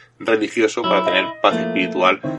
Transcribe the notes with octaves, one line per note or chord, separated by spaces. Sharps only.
F#3 E4
D#5
F3 A3 A#3 E4
D#3 C4 E4